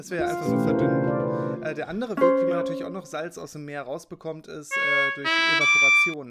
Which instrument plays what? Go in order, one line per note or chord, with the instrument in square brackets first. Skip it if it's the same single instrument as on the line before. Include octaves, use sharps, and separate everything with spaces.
[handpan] F4 F5
B2 E3 A3 C#4 G4 B4
E4 A#4 C5
C#3 D4 F4 C5
F4 D5
B4
[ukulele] C#4 C5
[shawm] C#5
E4
D6